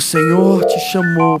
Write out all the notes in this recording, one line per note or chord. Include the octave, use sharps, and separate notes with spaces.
A#4 E6 F6 A#6 D#7
F4 G4 A4 A#4 C5
A4 A#4 C5 D5 E5 F5
F#5
F#6 A6
F#5 A5 C6 D7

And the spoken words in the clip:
Senhor te chamou